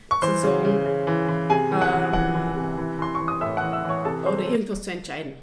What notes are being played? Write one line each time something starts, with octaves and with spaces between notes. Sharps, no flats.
C#6
E3 C5 C6
C#3
C#3
C#3
E3
E3
C3 G#4 G#5
E3
F#5 F#6
E3
E3 F#5 F#6
E3
C3
E3
E3 C6
C#6
E3
D#6
A2 E5 E6
F#5 F#6
E3
E5 E6
E3
C#5 C#6
C3 A4 A5
F#3 C5 C6